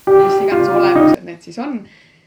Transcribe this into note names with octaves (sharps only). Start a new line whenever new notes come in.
G4
F4
D#4